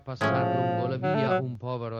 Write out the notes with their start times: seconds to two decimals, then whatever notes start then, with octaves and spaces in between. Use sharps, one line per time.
0.21 A2 F3 G#3 C#4
1.01 F#3
1.15 A3
1.28 F#3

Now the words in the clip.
passar lungo la via un povero